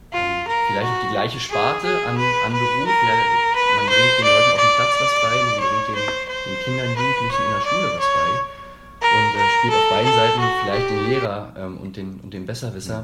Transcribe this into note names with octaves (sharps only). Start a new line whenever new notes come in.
F4
A#4
F#4
G#4
G#4
B4
B4
A#4
B4
C5
D5
D5
C#5
C5
C5
B4
C#5
D5
C#5
A#4
A#4
A4
A4
F#4
G4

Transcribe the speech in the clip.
vielleicht auch die gleiche Sparte an, an Beruf, ja, man bringt den Leuten auf dem Platz was bei, man bringt den, den Kindern, Jugendlichen in der Schule was bei und äh, spielt auf beiden Seiten vielleicht den Lehrer ähm, und, den, und den Besserwisser